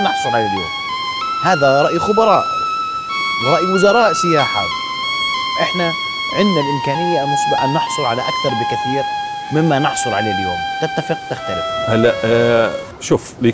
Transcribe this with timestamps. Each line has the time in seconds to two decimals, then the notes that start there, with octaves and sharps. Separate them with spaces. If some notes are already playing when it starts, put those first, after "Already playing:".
Already playing: G5
0.25 G#5
0.56 C#6
0.89 C6
1.21 E6
1.52 F6
1.84 E6
3.11 C#6
3.43 E6
3.75 F6
4.07 E6
4.39 C#6
4.72 C6
5.03 C#6
5.34 C6
5.67 C#6
6.31 C6
6.62 A#5
6.94 G#5
7.26 G#5
7.58 A#5
7.90 C6
8.21 C6
8.54 G#5
9.50 G5
11.40 E5
12.04 C#5